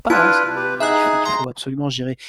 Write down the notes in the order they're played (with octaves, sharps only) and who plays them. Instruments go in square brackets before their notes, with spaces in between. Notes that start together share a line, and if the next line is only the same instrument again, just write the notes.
[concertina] D4 F4 B4 [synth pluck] E4
[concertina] G4 B4
[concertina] D#4 G#4 [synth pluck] E5 F#5 F#6
[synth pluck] A#5 [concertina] C6